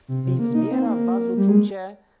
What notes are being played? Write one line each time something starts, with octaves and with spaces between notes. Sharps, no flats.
C3
C3
A#3
D#4
C4
A#3
G3
G#3